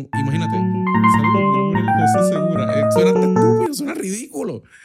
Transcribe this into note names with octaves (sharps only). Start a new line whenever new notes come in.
A2 A5
A2
F#3
F#3
C6
A2 A#5
C6
A2 A#5
C6
G3
G3
A2 A#5
G5
A2
F#5
F#3 D5
F#3 D#5
A2 D#5
D#5
A2
D#5
F#3 A#4
F#3 A4
A#2 A4